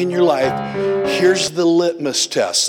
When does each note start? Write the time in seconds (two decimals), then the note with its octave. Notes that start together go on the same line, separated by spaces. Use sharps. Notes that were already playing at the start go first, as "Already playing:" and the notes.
Already playing: C#3
0.12 D4
0.43 C#2
0.74 G3
1.04 C#4